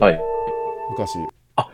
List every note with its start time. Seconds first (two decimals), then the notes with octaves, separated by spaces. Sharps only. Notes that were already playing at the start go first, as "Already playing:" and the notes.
Already playing: D5 E5
0.18 A#4 A5
0.34 A4
0.51 G#4
0.67 G#4
0.92 G4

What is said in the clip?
よ、はい。昔。